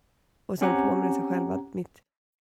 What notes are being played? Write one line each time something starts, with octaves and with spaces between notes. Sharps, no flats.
C4 C#4 G4 F#5 G#5 A#5